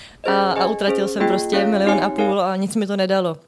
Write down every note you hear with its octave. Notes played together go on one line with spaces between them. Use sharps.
C#4 G#4 C5 D#5
G#4 D#5 G#5
C#4 G#4 C5
A#3 F4 G#4 D#5 G5
C#4 F4 G#4 C#5 F5
C4 D#4 G4 C#5 G#5
D#4 A#4 C#5 F5 G#5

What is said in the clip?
a, a utratil jsem prostě milion a půl a nic mi to nedalo.